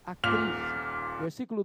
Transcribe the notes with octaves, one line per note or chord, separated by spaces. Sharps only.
D#1 A#2 F6 F7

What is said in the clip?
a crise. Versículo